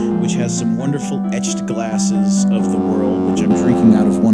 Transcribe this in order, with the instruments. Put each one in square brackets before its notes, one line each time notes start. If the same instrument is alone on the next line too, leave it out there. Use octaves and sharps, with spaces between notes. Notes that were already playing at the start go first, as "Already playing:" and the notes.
Already playing: [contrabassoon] A#2 [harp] G#3 C4
[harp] F3
A#2
C4
B3
G3
E4
E4
E4
G3
G3
B3
[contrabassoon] F#2 [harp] G3
[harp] G3
A#3
G3
[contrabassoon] E2
[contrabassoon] F2 [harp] G3
[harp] G3
D#4